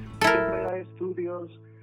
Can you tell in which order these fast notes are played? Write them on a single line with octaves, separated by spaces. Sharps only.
A4 E4 A#4